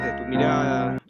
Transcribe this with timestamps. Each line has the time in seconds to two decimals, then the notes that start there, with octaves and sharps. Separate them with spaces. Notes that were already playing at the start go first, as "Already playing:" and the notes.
Already playing: C#2 A#6
0.34 C3 G3 C4 F4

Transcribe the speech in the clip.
de tu mirada